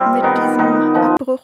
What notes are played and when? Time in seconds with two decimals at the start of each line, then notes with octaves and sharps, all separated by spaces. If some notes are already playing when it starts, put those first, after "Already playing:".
Already playing: C3 G3 C4 F4
0.23 D#3 B3 D#4
0.59 D#3 B3 D#4
0.94 F3 B3 D#4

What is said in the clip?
mit diesem Abbruch